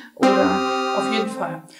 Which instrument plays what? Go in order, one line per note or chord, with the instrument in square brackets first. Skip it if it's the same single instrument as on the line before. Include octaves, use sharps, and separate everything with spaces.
[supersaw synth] C4 [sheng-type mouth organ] G4 D#6 F6